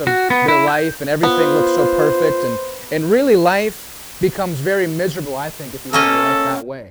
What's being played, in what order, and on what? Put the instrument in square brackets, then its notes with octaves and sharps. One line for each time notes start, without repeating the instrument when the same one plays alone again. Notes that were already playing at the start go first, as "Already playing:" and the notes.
[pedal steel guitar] F#4
B3
E4
G6
[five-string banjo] B3 [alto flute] F4 [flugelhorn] C5
[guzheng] A#3 C#4 D#5 [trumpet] A4